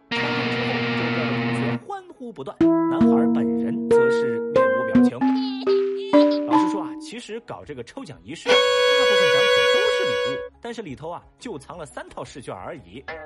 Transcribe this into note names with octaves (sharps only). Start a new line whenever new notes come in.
B2 A#3
E4
A#3
A#4
C5
B3
C4
G4
D4 D5
D#4 A5 B5
B4 C#5